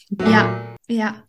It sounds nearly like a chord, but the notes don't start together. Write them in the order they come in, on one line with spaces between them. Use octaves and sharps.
F#3 A3 A#2